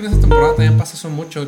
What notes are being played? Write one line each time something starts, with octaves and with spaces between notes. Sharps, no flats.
G1
A#4
A2